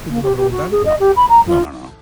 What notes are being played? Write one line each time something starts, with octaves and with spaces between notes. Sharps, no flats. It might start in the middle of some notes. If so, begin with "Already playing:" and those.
A#3
G4
G4
F#4
G#4
D#5
G4
B5
A#5
F4